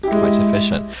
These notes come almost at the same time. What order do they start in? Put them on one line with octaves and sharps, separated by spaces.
G4 E4 G#3